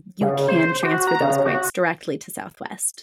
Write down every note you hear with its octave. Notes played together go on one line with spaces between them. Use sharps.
C#3
C5
F#4
A#5
C#3
F#4